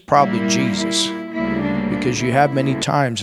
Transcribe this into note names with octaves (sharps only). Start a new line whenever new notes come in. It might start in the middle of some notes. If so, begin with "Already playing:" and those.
A#2 G3 A#3 E4
E4
D2 C#3 G3 A#3 E4
D4
D4
E4
D2 C#3 G3 A#3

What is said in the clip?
probably Jesus because you have many times